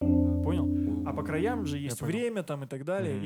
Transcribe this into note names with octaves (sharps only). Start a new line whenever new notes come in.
F2 C4 D4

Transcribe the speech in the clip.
Ага. Понял? У- А по краям же есть понял. время там и так далее, Мгм.